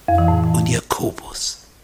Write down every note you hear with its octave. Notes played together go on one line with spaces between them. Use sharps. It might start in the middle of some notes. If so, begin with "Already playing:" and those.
F2
E3
A2